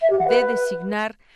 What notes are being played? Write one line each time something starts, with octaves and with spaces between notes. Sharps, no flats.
E5
G4
F#5
B4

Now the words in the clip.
de designar